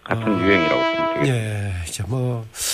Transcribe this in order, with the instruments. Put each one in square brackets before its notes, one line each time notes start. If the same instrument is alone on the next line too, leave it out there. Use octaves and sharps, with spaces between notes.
[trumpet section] E4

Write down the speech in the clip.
같은 아. 유행이라고 보면 되겠습니다. 예. 이제 뭐,